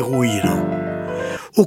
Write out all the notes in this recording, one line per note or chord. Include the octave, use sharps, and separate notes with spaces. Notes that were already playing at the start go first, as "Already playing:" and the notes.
Already playing: A#4 B4
E5
F5
G1 G2 D3 F3 F5
E5
E5
D#5
B4
C5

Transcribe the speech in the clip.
ruíram. O